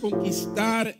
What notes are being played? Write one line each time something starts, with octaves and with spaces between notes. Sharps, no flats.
A2 F3 A3 G4